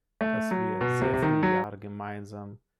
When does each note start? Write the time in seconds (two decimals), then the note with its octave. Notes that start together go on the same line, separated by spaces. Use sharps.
0.21 A3
0.51 F#3
0.81 B2
1.02 C3
1.14 C3
1.22 D#3
1.43 F#3